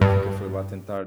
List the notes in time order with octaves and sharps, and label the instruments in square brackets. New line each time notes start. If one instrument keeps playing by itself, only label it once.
[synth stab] G2